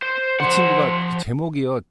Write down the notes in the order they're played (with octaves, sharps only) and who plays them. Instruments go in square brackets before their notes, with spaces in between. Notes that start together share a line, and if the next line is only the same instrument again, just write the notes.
[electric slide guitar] C5
[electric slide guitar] F3 F#5 [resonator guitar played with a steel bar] C5